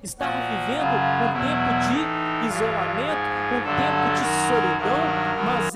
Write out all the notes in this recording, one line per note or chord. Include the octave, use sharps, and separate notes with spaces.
A#2 F3 F#4
F#2 C#3 F#3 F4
E2 B2 F#3 E4
A2 E3 D#4
G2 E3 F4
G#2 F3 G#4
G2 D3 F#3 A4
F#2 D#3 F#3 A#4
G2 D#3 F#3 A#4
F#2 D#3 F#3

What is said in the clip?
estar vivendo um tempo de isolamento, um tempo de solidão, mas